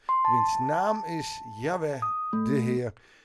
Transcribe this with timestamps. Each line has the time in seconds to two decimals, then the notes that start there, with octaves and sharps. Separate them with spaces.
0.09 C6
0.25 A5
2.02 D#6
2.33 A3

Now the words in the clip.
Wiens naam is Yahweh de Heer.